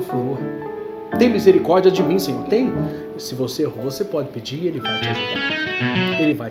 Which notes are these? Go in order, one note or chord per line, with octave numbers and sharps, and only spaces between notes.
B3 F#4
D3
G#4 A5
F#2 A3 D4 F4 G6 A6
F3 C#4 D4 E4 G#4 A4
E2 D3 D#3 G#3
G5
A#2
B3
C#4
D#4
F#4
B2
F#3
E5